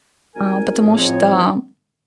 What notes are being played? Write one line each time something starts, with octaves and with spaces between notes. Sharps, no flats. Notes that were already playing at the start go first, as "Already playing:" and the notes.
G#1 A#4 G#5
A2 G#4
F2 A2 F3 C4 C#5
D#2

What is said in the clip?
а, потому что